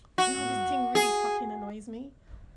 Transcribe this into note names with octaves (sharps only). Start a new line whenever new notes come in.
F#4
G#4